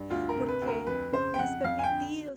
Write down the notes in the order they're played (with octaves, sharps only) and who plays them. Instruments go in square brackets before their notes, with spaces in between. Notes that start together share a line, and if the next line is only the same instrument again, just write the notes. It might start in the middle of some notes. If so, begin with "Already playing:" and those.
Already playing: [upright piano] G2
D2 F4
A#4
C3
B4
D2
A#4
F2 B4
C#3 C5
G5
F2 F#5
F2 F5
G#5
G5
D3